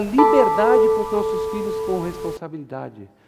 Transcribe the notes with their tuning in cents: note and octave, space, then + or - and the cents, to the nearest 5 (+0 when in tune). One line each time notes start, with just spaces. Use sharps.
A4 +0 B5 +0 D6 +0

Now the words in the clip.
liberdade para os nossos filhos com responsabilidade.